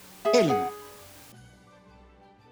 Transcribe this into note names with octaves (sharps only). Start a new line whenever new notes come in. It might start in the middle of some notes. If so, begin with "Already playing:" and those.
G#4 E5
G#4 F#5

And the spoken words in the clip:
Elena.